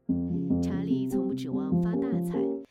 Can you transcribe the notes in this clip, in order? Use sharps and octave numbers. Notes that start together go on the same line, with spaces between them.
F2
C#3 F3
F2
C#3 F3
C3
G3 C4 G4
C3
G3 C4 G4
F3
A#3 C#4 G4
F3
A#3 C#4 G4